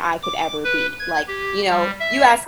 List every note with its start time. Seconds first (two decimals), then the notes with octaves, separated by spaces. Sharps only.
0.23 D6
0.64 B4
0.99 G#6
1.28 G4
1.70 G3
2.00 E5